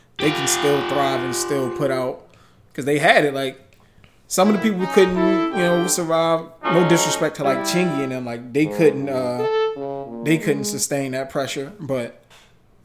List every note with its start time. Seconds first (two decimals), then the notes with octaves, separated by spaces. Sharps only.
0.20 F4 G4
4.44 F#1 E4
4.79 C#4 D#4
5.16 E4 A4
5.52 D2 D3 A3 G4 G5
6.63 F3 F#3 A3 C#4 D#4
7.42 G3 E4
8.62 G#2
8.97 G2
9.39 A4
9.76 C#3
10.06 A#2
10.41 G#3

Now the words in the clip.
they can still thrive and still put out cuz they had it like some of the people couldn't, you know, survive. No disrespect to like Chingy and them, like they couldn't uh they couldn't sustain that pressure, but